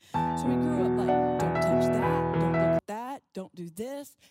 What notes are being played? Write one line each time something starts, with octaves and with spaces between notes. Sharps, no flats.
E2 A5
B2
F#3
D4 F#5
E2
E5
B2
E2 B4
E3
E5